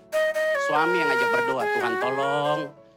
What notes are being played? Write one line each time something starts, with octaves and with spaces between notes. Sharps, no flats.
D#5
D#5
C#5
A#4
G#4
F#4
G#4
A#4
C5